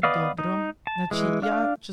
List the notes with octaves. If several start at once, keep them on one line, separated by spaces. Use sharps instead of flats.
B3 B4 D5 D#5 F5
D#4
A5
E3 G#3
D4 F5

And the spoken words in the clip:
dobro Znači, ja ću